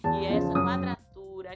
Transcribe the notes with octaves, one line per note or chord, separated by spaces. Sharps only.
E2 A5
C#3 F3
F#2 D#6